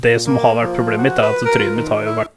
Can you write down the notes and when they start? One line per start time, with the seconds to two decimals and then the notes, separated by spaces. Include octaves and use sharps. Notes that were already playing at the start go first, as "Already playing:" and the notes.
0.06 A#2
0.26 A#3
0.62 F3
0.98 F#4
1.22 B4
1.46 A#4
1.59 F4
1.75 D#3
2.06 E4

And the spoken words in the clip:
det som har vært problemet mitt, er at trynet mitt har jo vært